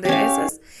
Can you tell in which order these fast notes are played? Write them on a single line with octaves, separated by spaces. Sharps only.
G4 C#4 F5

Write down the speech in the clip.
de veces